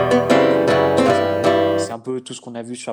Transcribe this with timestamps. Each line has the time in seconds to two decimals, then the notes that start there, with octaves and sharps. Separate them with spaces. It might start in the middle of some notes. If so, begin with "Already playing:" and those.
Already playing: E2 B2 G3
0.11 B3
0.30 F#2 C#3 E3 G3 C4
0.68 F#2 C#3 E3 G3
0.98 C4
1.06 G2 E3 G3 B3
1.44 G2 E3 G3